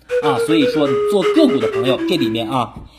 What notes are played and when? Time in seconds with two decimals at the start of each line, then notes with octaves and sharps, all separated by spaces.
0.10 B4
0.23 A#4
0.35 A#4
0.48 A4
0.61 B4
0.73 A#4
0.85 G#4
1.23 G#4
1.35 G4
1.48 G#4
1.60 A4
1.72 G4
1.85 F#4
1.98 E4
2.17 E4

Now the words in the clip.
啊，所以说做个股的朋友这里面啊。